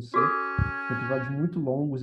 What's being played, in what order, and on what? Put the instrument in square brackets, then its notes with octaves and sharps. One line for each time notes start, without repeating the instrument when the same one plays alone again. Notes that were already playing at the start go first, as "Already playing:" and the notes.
[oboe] C#4 [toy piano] F#4 G#4 A4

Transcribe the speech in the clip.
ser com episódios muito longos